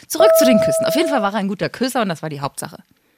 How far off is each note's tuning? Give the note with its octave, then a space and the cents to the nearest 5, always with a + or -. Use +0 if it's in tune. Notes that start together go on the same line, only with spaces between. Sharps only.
E5 -25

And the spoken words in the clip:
Zurück zu den Küssen. Auf jeden Fall war er ein guter Küsser und das war die Hauptsache.